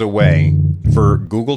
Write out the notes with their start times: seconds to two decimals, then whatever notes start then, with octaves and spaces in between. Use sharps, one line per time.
0.21 F#2 D3 E3
0.84 D#2 A2 D3